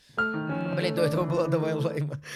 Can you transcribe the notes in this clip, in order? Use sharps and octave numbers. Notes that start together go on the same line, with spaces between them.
A3 F6
D#3
C#4
C#4
A3
D4
E3
E3
E3
A3
A3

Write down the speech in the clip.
М, Блядь, до этого была давай лайма.